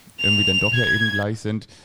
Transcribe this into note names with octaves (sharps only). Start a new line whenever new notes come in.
F7
G#6